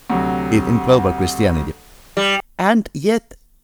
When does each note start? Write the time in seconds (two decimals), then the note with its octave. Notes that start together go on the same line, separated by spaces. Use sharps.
0.10 D2 C3 F#3
2.17 G3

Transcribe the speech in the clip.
In, in global Christianity. And yet,